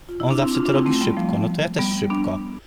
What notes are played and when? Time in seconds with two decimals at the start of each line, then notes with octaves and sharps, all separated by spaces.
0.09 F4
0.20 E4
0.31 D4
0.42 C4 E4
0.55 D4 F4
0.65 D4 F4
0.75 C4 E4
0.86 A3 C4
1.01 G3 B3
1.17 F3 A3
1.79 G3 B3
2.10 B3 D4